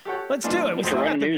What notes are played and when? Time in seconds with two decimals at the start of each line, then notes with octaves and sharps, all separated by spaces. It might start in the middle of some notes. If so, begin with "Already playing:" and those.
0.05 G4 A4 C#5 F#5 G5
0.44 A#2 E3 G3 D4 D#4 F4
0.83 F2 A2 F#3 C5 D#6
0.97 G#4 D#5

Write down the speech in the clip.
Let's do it. We still got the news.